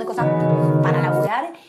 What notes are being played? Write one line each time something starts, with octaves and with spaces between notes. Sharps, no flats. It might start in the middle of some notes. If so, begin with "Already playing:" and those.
Already playing: F#4
C#3 E3 B3 D#4
D#3
G#3 B3 F#4 A#4